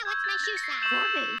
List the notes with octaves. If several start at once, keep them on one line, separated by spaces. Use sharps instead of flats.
C#6 E6 G6 G#6
A6
A#6
C#7
C7
C#6 E6 G6 E7 F#7